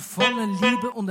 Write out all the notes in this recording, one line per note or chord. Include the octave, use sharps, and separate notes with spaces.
B3
B3